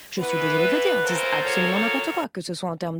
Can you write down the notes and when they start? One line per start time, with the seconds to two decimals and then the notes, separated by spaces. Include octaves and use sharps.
0.19 E3 B3 B4
1.03 A#2 C#3 A4 A#4 C5
1.43 F3 F#3 A#3 A4 C#5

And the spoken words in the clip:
je suis désolée de le dire, disent absolument n'importe quoi, que ce soit en termes